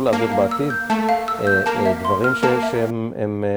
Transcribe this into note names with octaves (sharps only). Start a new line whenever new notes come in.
A#3 A5
F5
E6
G6
A3 A5
F5
E6
G6
A#3 A5
E5
C6
F6
A#3 A5
E5